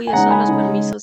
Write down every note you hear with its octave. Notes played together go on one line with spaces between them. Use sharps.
G#5
C#3 G#3 D#4 F#5 A#5
G#5 B5
C#3 G#3 D#4